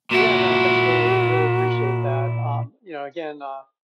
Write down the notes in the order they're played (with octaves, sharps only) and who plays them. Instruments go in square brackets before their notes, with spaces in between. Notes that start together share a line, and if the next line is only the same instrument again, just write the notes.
[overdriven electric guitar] A#2 E4 [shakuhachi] F#4